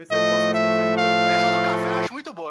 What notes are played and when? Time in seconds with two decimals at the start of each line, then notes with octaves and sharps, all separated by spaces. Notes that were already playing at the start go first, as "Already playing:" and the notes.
0.10 A2 F3 A3 D#5
0.54 E5
0.97 F5